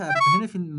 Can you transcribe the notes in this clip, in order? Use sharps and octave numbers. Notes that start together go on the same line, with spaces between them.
G5
E5
C#6